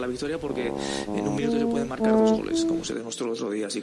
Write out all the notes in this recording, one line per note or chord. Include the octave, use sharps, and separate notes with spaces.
C#2
G#2
A#3
A3
E4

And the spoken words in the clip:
la victoria porque en un minuto se pueden marcar dos goles como se demostró el otro día así